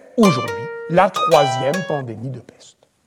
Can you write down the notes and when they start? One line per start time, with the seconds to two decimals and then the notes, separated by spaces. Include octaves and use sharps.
0.23 D5 C6
0.48 A#4
1.16 D#6
1.31 E5 G5 A#5 B5
1.74 C#5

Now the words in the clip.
aujourd'hui la troisième pandémie de peste.